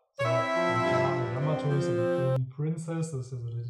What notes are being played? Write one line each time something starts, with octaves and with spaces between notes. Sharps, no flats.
C#5
C4 E4 E5
F3
G2
G2
C4
F3
C4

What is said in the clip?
So, und keine Ahnung, Yamato ist ja die Oni Princess, das ist ja so der